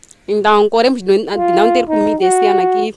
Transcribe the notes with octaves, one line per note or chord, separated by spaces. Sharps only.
F4
D#4
F#4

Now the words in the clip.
Então corremos de não ter comida esse ano aqui.